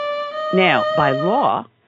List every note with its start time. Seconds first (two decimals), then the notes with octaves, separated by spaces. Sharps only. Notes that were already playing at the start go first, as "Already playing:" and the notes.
Already playing: D5
0.34 D#5